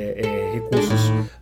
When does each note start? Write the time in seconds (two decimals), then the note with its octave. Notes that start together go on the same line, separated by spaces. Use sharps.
0.23 A4
0.72 G#3 D4
0.87 D#2 A2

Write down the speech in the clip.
recursos